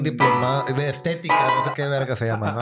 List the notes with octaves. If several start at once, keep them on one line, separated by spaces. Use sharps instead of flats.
D3 F#3 B3 B5
C3 D#3 G#3 C4 B5
B5